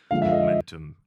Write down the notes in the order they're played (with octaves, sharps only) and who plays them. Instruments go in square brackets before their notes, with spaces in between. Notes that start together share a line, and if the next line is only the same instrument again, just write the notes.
[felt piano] D3 F3 G#3 [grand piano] F5
[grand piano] E5
D#5